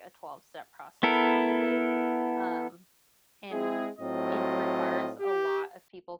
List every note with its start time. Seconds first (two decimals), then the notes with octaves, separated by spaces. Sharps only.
1.03 B3 E4 A4 A#4
3.51 G#3 C4 E4 G#4
3.99 A2 F#3 C4 F4 D#5
5.20 G4